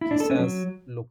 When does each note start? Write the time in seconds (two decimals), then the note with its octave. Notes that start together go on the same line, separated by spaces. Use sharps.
0.01 E4
0.11 D4
0.20 A4
0.30 C#4
0.39 F#3